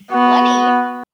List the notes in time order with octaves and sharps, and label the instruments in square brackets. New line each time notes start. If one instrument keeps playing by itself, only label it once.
[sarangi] B3 [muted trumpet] F#4